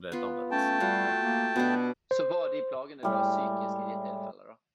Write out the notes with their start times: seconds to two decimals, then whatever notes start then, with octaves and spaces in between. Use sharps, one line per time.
0.12 B3 F4
0.51 A3 C#4 G5 A5
0.80 G3 F4 F#4 F5
1.23 A#3
1.56 B2 B3 D4
2.11 C5
3.03 A2 G3 G#3